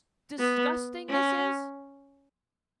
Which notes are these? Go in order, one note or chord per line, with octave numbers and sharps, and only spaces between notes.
B3
C#4